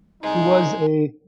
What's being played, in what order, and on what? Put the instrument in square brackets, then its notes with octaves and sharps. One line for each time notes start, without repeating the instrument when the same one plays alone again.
[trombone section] C2 D#4 [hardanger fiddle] G#3